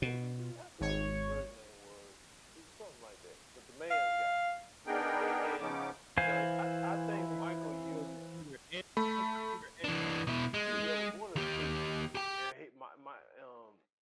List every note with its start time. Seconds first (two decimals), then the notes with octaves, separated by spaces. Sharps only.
0.02 B2
0.80 G#1 C#5
3.90 F5
4.87 B3 D4 D#4 G#4 A#4 G5
5.60 C#3 F3 B3 C#4 D#4 D6
6.18 E3 C5 F5 G#5
8.97 A3 B5
9.84 E3 D4
10.27 B2 E4
10.54 G#3
11.36 D#2 G4
12.15 G4 G5